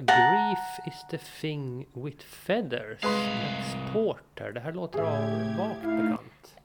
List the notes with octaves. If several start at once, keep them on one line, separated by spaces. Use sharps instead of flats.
F#5 A5 A#5
C2 G#3 B4 F5 C6
A2 G4 G#4 E5 G#6
A3 D#4 E4 F5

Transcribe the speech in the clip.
Grief is the thing with feathers. Max Porter. Det här låter vagt bekant.